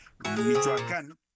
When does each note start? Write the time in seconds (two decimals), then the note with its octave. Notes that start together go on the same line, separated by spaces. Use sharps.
0.25 E3 F#4 G#5
0.36 G#3 G#4
0.55 C#3 C4 G#4
0.77 A#2 C4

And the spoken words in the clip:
Michoacán,